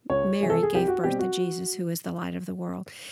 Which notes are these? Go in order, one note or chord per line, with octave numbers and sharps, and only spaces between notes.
C#2 C#5
C3 E3 G#3
A4
G#4
C2 G4
F#4
B2 G3 C4 G4
F#4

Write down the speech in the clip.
Mary gave birth to Jesus, who is the light of the world.